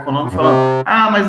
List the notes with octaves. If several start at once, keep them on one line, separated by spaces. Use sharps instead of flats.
B2
F#2
C3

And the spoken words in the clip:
econômico falando, ah, mas